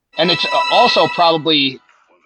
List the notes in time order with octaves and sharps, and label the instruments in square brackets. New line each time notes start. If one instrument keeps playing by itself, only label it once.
[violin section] B5 E6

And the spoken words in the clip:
and it's uh, also probably